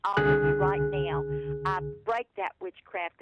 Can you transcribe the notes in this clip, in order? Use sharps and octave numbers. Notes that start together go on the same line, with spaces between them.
C2 D3 G#4 F#6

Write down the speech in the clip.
off of you right now. I break that witchcraft